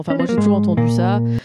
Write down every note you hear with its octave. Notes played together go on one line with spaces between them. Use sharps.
C#4
C4
A#3
G#2 G#3
A#2 A#3